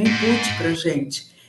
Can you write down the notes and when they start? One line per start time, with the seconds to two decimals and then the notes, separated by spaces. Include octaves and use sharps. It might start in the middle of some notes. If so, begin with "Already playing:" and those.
0.06 G#2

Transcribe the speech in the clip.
input para a gente.